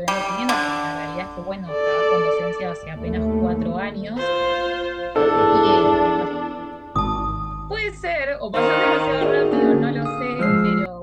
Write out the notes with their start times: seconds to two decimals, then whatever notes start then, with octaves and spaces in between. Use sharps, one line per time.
0.08 G3
0.49 D3
1.69 A4 D5
2.93 D#2 A3
4.17 F4 C5
5.16 E2 D4 A4
6.96 G#1 A5 D#6
8.54 D#3 C5 F5
9.21 D#4 F#4 G#4 A#4 D5 E5
9.52 A#3 C#4 D4 F#4 G#4
9.73 D3
10.02 F5 D#6
10.39 F3 G#3 E6 F6 C7